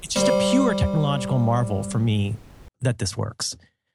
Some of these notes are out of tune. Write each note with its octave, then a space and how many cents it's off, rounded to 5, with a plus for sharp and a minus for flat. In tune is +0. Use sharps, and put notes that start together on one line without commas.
G3 +0 C5 +0